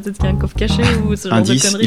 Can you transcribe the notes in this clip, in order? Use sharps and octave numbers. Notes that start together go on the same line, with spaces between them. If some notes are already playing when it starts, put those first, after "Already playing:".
D#1 C#2 C#3
G#1
D1 D#2 D#3 G3